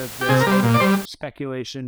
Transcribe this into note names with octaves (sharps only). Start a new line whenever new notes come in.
G4
C3 G#4
A#4
G3
C5
A#2
D5
G3 C5